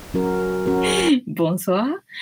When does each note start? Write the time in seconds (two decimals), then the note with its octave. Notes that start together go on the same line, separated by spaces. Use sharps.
0.14 F#3 C#4 F#4 A#4
0.66 F#3 C#4 F#4 A#4